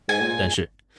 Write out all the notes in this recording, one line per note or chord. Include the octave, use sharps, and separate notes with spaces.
G#2 G#5
A#2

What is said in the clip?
但是，